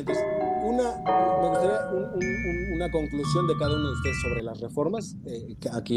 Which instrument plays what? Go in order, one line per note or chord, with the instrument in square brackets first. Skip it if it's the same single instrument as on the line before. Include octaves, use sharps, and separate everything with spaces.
[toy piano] D#4 F#4 G4 D#5
D4 F#5
E4 A4 C#5 D5 F#5 C#6
C5 C#5 C#6
[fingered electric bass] A#1 A#3 [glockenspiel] A6 C#7 D7
[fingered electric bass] D3 A3 A#3 [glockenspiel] C#6 D6
[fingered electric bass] E2 B2 [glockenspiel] F6 F#7
[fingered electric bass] B1 F2 C3 [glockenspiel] B6 D7 E7